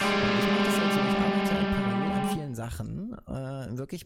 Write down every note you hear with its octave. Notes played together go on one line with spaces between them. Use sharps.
G3 G#3